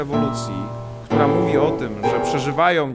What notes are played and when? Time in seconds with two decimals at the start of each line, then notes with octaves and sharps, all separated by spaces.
0.13 A#2 G3 E5
1.10 D#2 A2 C#3 E3 F#3 A3
2.03 E2 C3 A3 G#4 A#4 G5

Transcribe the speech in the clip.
ewolucji, która mówi o tym, że przeżywają